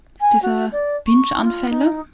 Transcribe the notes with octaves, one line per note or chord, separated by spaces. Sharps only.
G#5
F#4
D5
C#6
F4
D#4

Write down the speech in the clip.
diese Binge-Anfälle?